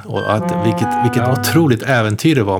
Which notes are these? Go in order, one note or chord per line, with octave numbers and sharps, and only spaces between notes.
G6
F3 F#3
B3 G#5
G#2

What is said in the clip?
Och att, vilket vilket ja. otroligt äventyr det var.